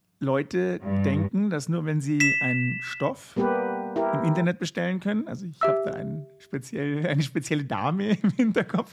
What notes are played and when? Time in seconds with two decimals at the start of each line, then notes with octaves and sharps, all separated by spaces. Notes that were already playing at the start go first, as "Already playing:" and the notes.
0.83 G2
2.20 B6 E7
3.36 G3 A#3 B3 G4 B4
3.96 E4 G4 A#4
5.61 G4 E5 E6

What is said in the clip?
Leute denken, dass nur wenn sie einen Stoff im Internet bestellen können, also ich habe da einen speziell, eine spezielle Dame im Hinterkopf,